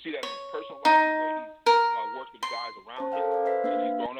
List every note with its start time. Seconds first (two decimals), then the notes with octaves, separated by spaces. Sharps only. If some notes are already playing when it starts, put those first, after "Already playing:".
0.23 C#5
0.85 D#4
1.66 A#4
2.43 C6
2.97 C#4 C5 A5
3.12 A4 A#4 C5 F5 G5
3.32 D5 F5
3.45 B4 C5 E5 B6
3.64 A#3 D4 B4 E5 F5